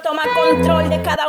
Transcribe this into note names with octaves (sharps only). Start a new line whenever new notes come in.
B4
F2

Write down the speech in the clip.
toma control de cada